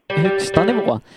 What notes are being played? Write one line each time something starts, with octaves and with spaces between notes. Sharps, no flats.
G3
G3
G3
G3